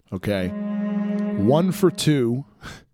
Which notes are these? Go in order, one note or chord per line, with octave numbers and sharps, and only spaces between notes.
F#3 G#3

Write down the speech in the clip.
Okay, one for two